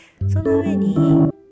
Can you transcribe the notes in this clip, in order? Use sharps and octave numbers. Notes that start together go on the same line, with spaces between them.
G2
C#4 A4
G3
D3 D#3 C#4 E4